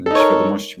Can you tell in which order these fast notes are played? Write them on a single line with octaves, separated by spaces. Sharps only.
A4 D#4 C#5 A#4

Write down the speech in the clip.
świadomości,